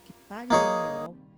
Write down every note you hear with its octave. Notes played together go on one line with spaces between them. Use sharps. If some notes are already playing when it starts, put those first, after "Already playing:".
A#3 D#4 G#4 C#5